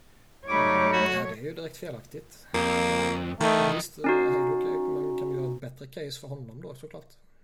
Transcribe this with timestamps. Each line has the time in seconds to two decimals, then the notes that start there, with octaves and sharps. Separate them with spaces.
0.48 F#3 G3 A3 D#4 C#5 B5 D6
0.93 F#4
2.54 F2 A#3
3.41 D#3 E3 A3 D#5
4.04 C#4 D#4 F#4